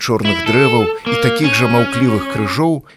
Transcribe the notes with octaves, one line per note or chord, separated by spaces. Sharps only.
E4
A4
A#3
C#4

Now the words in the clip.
чорных дрэваў і такіх жа маўклівых крыжоў,